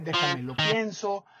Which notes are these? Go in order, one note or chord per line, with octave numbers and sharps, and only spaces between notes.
F3
D#3